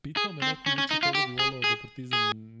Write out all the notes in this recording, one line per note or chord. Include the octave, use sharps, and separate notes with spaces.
G#4
C4
C#4
C#4
D#4
F4
G4
G#4
G#4
G#4